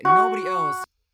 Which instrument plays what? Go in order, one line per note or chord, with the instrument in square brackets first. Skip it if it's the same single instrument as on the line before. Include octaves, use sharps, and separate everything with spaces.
[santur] F#4